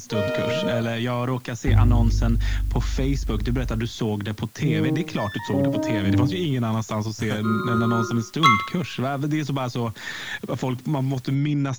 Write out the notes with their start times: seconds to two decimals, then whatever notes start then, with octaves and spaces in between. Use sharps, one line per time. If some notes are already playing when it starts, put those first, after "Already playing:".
0.11 A#4 D#5
1.67 D1 G1
4.62 D#3
5.16 A6
5.39 A#5
5.53 C#3
5.73 D#4
6.05 G2
7.43 G3 F4 F#4 D#6 F6
8.43 C#6 E6 C7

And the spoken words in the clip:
stuntkurs. Mm. Eller jag råkar se annonsen på Facebook. Du berättade att du såg det på tv. Det är klart du såg det på tv. Det fanns ju ingen annanstans att se en, en annons om en stuntkurs. Det är så bara så, folk, man måste minnas